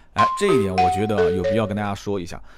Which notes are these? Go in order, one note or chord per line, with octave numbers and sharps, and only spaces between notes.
C6
G4
F#5
A4
C#5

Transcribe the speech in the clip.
哎，这一点我觉得有必要跟大家说一下。